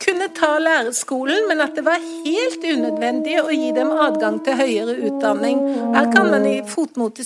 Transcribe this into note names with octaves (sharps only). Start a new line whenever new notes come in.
E4
D#4
E4
E4
D#4
D#4
D#4
E4
C#4
C#4
A#3
G#3